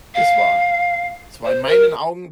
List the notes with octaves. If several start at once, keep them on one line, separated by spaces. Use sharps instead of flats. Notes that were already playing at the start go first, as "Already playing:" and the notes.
F5
C5
A#4